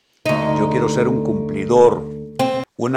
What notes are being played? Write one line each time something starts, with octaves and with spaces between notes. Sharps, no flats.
D2 D#4
C4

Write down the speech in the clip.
Yo quiero ser un cumplidor, un